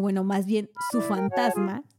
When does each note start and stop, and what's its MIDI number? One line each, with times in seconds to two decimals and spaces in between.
0.77 0.90 83
0.77 0.90 89
0.92 1.13 64
0.92 1.13 74
0.92 1.13 86
1.15 1.26 70
1.15 1.26 79
1.31 1.51 66
1.31 1.51 73
1.31 1.51 78
1.31 1.51 81
1.53 1.64 65
1.53 1.64 68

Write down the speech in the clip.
bueno, más bien su fantasma,